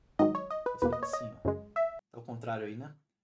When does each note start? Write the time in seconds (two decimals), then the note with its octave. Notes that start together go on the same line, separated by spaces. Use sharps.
0.19 G#2 D#3 F#3 D#5
0.35 C#5
0.50 D#5
0.66 B4
0.82 E2 B2 A#3 B4
0.93 D#5
1.03 C#5
1.13 D#5
1.45 F#2 C#3 G#3
1.76 E5